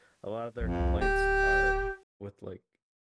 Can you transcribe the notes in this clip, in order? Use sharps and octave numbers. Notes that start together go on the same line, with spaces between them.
A#1 F2
C2
D1 G4